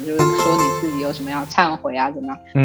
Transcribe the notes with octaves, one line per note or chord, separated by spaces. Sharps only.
D#3 F4 A4
A4 C5
A4 C5